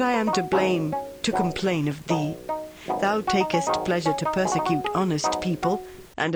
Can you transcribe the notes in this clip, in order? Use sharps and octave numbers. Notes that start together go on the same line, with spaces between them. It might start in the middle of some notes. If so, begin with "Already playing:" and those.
Already playing: C#2
B4
D#4
F#4
G#1 F#2 C#3 F#3 C#4
C#4
G#1 F#2 F#3 B3
B1 B2 B3 D#4
D#4
G#1 F#2 C#3 B3
F#4
D#4
C#4
G#1 G#2 D#3 F#3 D#4
C#4
D#4
B1 B2 G#3 G#4
F#4
D#4
F#4
G#4
G#2 F#3 B3 D#4
F#4